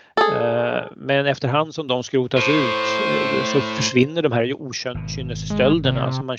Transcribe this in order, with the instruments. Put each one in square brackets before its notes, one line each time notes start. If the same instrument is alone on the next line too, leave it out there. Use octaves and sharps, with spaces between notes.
[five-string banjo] G#4 A4
[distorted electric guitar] A2 [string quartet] C5
[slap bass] G#1 B2
[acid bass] G#3
C3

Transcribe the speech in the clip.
Eh, men efterhand som de skrotas ut eh, så försvinner de här okynnesstölderna, som man